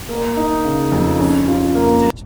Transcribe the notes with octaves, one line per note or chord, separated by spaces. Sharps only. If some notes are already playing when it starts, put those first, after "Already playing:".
A#3
D#4
C#3
F2
C#4
F4
A#3